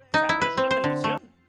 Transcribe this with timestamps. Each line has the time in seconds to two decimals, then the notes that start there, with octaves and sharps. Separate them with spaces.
0.14 D#4
0.29 E4
0.41 B4
0.57 C4
0.71 C5
0.84 D3
1.04 A3